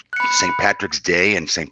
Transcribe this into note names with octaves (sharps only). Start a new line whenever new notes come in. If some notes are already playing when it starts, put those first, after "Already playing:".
B5 F#6 C#7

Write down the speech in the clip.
St. Patrick's Day and St.